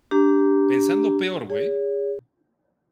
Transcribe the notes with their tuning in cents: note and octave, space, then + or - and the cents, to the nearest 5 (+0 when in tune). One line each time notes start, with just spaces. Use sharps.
D4 -15 G4 +0 A#5 -5
G#4 -30 C#5 +35